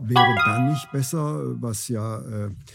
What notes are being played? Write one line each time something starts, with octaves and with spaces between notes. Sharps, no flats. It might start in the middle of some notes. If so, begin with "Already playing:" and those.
F#4 G4 B5 G#6
F5 D#6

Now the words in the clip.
Wäre dann nicht besser, was ja äh,